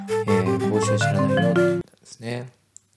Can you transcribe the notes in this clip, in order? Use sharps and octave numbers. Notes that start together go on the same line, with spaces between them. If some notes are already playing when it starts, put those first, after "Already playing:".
Already playing: G3
A2 A4
A2 A4
C4 G4
G3 G4
A4
A2 C5
D3 F5
C4 D5
C5
F3
D5
F4 D5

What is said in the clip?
えー、帽子は知らないよって言ったんですね。